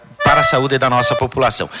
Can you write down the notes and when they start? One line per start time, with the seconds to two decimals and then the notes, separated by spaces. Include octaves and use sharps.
0.20 D5
0.26 E5
0.98 D5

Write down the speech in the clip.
para a saúde da nossa população.